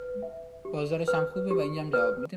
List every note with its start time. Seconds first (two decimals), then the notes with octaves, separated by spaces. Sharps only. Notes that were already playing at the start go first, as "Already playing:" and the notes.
Already playing: B4
0.23 E5
0.65 G4
1.08 B4
1.51 G4
1.93 B4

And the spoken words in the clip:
بازارش هم خوبه و اینجا هم جواب میده.